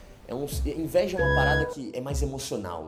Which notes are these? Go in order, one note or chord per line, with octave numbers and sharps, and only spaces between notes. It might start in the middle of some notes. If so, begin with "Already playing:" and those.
C#2 B4 G#6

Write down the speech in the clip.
É um, inveja é uma parada que é mais emocional.